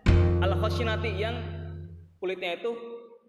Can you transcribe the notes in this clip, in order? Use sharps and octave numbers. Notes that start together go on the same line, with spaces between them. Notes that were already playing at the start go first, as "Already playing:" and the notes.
F2 D#3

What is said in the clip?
al khoshinati yang kulitnya itu